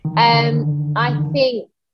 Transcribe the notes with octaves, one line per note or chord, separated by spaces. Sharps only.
D#3
D3
D3
D#3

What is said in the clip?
Um, I think